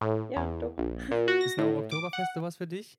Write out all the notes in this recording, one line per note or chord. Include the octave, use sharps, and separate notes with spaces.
A2
E2
A#1
A#2
F#4
A#6
A2
D6
F#5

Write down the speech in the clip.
ja, doch. Ist ein auch Oktoberfest sowas für dich?